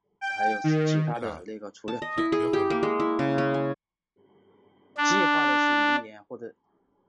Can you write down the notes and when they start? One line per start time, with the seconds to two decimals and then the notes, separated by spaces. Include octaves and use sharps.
0.21 G5
0.64 D#3
1.88 A5
2.02 D#5
2.18 E4
2.32 G#4
2.53 G4
2.70 A#3
2.83 G#3
3.00 E4
3.19 C#3
3.38 C#4
3.54 G#5
4.97 D4